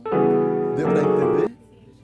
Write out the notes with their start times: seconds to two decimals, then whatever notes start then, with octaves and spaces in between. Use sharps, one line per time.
0.06 A4
0.12 C#3 E3 G3 B3 F#4 G#4
0.85 C#3 F#3 A#3 D#4 G4 A4
1.03 F#4 G#4
1.22 F4 G4